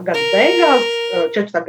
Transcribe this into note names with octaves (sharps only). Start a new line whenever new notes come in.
A#4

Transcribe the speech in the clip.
gada beigās, uh, 14.